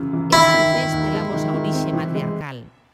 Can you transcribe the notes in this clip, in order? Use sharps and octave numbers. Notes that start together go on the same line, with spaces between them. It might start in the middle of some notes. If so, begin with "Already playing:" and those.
Already playing: F#2 C#3 E3
E3
D#3 E4
D#3
D#3
D#2
G#3
D#3
D#3
C4
E3
G#3